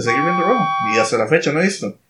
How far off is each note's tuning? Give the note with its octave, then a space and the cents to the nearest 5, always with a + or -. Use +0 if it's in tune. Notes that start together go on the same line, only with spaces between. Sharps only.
G5 +0 C#6 +30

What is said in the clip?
Seguir viendo Raw. Y hasta la fecha no he visto.